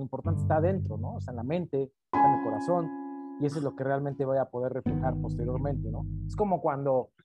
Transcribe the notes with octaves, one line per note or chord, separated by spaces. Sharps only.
F#1 G2 D3
C4 C#4 F4 G#5 B5
G1 D#3 B3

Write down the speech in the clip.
importante está adentro, ¿no? O sea, en la mente, está en el corazón, y eso es lo que realmente voy a poder reflejar posteriormente, ¿no? Es como cuando